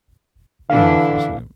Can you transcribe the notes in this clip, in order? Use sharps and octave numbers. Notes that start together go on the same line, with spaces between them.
D3 E3 D4 E4 F5